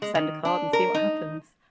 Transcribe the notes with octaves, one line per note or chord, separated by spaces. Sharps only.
G#3
D#3
D4
A#4
D#4